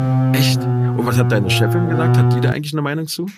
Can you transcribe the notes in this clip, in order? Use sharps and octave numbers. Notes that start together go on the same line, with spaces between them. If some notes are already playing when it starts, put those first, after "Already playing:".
Already playing: C3
B2
B2
A#2
B2